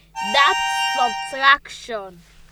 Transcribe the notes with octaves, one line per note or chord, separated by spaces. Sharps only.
G5 A#5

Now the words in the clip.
That's subtraction.